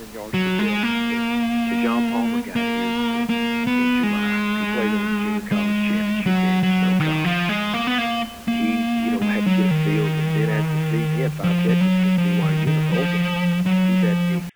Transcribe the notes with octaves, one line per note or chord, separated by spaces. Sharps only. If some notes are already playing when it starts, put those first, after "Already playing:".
F#3
G#3
A#3
A#3
A#3
B3
G#3
G#3
F#3
F#3
D#3
F3
G#3
A#3
B3
A#3
A#3
G#3
F#3
D#3
F3
F3
F#3
F3
D#3
D#3
F3
F#3
F3